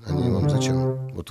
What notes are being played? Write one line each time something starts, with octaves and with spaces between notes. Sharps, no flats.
D3
B2
G2
D3
C3